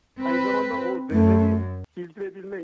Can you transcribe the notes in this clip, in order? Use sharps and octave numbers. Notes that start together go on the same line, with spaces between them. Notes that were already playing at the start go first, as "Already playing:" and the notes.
C4 B4
F#2 A3